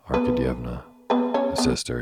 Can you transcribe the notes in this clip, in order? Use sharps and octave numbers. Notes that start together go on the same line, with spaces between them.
B3 B4
B3 B4
C#4 C#5
B3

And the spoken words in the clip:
Arkadyevna, the sister